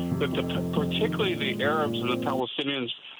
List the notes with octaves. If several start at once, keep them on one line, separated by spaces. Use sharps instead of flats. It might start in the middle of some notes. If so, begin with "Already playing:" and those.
Already playing: F2
C3
F1
F2
F2
D#3
A#2
G#3
A#2
A#2
C4